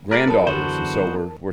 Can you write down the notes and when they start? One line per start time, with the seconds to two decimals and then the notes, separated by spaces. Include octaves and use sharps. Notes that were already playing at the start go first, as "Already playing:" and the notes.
0.11 A3 F4 G#4 A#4 B4 D5
0.27 E2 F#3 B3 A4 A#4 A5
0.47 F#2 D3 F#4 C5